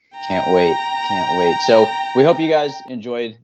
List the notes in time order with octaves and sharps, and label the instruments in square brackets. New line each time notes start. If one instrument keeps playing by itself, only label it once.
[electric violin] G5 A#5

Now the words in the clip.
Can't wait. Can't wait. So we hope you guys enjoyed